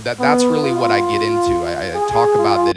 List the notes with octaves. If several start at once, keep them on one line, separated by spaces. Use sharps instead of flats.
B3
F4
G#4
F4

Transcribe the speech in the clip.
that that's really what I get into. I, I talk about that